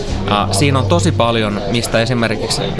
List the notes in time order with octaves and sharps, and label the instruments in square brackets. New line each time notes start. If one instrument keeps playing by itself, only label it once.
[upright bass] G2 A3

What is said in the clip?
äh, siinä on tosi paljon mistä esimerkiksi,